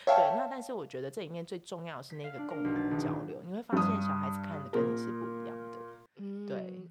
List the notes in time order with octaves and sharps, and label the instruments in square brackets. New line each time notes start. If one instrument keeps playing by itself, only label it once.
[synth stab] C#5 E5 F5 G5 A5
[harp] B6
F5
D4
A#4
B1
A6
G#1
A#2
[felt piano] G2 D#6
A#2 A#4